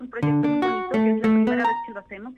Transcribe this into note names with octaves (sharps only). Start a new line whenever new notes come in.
D3
D4
F#4
A3
A3
B3
A#5